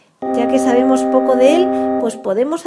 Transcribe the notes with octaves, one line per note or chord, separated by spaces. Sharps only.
C4 G4 D#5